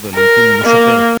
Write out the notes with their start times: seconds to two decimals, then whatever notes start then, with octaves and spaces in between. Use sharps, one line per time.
0.15 A#4
0.64 A#3